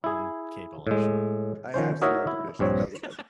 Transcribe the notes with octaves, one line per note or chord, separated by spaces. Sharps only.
E4 G#4
A2 G#3
D#3 F3 C#4 C5
D#4 F#4 A#4 C#5 D#5 E5
E4
A#1 G2 C4 C#5